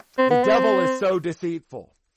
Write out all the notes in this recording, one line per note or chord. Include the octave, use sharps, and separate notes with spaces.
C4
B3
C4